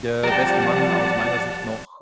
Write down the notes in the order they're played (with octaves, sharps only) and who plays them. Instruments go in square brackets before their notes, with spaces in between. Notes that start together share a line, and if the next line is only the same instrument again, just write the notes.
[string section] F3 G3 C4 [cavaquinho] A#4 G5 [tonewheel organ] D5 F#5 A5